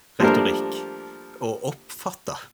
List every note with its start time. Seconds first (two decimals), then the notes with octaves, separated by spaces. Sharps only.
0.20 F3 G3 A3 A#3 D4 A#4